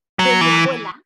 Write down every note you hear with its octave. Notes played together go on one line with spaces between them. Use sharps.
F#3
E3